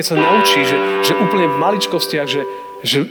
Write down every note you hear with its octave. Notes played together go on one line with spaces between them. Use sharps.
G4 B4